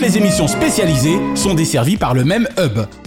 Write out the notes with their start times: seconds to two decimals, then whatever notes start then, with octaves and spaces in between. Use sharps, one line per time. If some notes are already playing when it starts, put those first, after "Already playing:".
Already playing: A#2 F#3
0.19 D#5
0.48 B2 G#3 F5
0.77 D#5
1.05 C#3 G#3 B4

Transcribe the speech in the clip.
les émissions spécialisées sont desservies par le même hub.